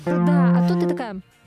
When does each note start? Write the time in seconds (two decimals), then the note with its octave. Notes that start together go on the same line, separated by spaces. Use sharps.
0.06 F3